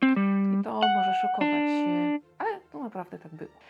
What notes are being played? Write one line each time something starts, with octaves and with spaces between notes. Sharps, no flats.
C4
G3
F#5
D4